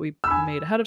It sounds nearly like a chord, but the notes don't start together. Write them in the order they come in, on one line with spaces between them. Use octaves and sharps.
E6 B5 G#5